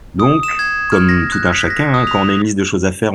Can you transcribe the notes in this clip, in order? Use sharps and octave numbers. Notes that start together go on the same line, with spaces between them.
D#6
E7
G#6
F6
A#6
F#6
B6
A#6
D#6
F7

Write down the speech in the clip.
Donc, comme tout un chacun, hein, quand on a une liste de choses à faire,